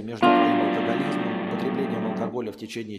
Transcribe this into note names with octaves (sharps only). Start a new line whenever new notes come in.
A2 F#3 G3 B3 D4 F4